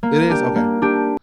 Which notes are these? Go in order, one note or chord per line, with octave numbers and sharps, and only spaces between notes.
A#3
D4 G4
A#3
D4 G4